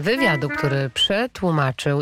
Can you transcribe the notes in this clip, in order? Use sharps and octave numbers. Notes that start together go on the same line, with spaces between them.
E4
D4
D#4